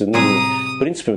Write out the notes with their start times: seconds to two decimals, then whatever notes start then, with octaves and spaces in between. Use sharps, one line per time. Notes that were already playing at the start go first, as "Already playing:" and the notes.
0.14 A2 C3 F#3 G3 G#4 A#5 D#6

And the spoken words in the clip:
иными принципами,